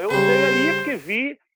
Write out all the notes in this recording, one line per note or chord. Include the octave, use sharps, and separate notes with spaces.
C#3 G3 C5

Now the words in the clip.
Eu usei ali porque vi,